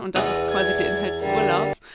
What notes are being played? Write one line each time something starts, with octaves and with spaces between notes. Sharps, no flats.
E2
D5 G#6
D3 G3 A#4